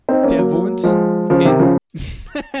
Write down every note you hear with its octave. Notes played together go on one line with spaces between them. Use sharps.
C4 D#4
A#3 C#4
F#3 A#3
F3 G#3
C#3 F3
C3 D#3
C#3 F3